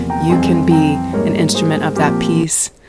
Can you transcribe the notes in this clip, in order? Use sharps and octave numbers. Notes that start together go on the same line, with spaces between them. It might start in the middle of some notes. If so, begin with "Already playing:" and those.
Already playing: E2 C3 F3 A#3
G5 A#5
F2 E3 G3 C4 G#5 C6
G5 A#5
G#2 G3 A#3 A#4 C#5
G#4 C5
A#2 F3 C4 G4 A#4